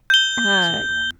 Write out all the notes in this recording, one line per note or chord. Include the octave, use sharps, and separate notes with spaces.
G6 G7